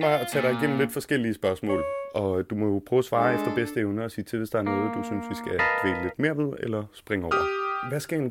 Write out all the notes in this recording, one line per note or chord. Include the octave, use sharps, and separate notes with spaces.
F4
A#2
C#5
G#3 D4 A4
A#3
A#4 B4 D#5 F5 A5
G4 D#6 F6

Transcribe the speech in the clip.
mig at tage dig igennem lidt forskellige spørgsmål. Og du må jo prøve at svare efter bedste evne og sige til, hvis der er noget, du synes, vi skal dvæle lidt mere ved, eller springe over. Hvad skal en